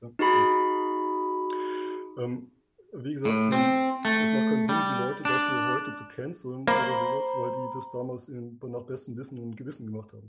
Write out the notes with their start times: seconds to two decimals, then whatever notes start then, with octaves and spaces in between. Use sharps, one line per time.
0.19 D#4 F#4 G#4 B5
3.25 A2
3.52 C4
4.05 A3
4.69 G3
5.25 D4
6.68 A#3 C5 A#5 B5